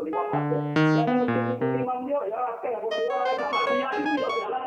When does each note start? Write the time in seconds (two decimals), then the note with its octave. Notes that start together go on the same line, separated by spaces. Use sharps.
0.13 G#4
0.33 D3
0.76 D#3
1.07 B3
1.28 A#2
1.61 C3
2.91 D#5
3.10 C#5
3.25 C5
3.38 D5
3.53 C#6
3.67 C#5
3.92 G#4
4.06 G#5
4.17 C5
4.29 C#6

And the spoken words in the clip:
lewat masjid. Dan yang masjid ikuti imam dia, ya oke, berdua, dia itu bisa jalan